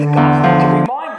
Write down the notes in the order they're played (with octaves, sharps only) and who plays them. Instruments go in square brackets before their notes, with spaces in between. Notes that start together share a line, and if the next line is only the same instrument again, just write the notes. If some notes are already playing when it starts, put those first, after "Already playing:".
Already playing: [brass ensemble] D3
[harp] E2
F3